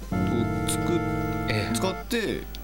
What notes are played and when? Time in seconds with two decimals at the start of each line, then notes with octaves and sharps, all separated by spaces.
0.12 F#2 A2 D#3 A4 F5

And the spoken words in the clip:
を作っええ。使って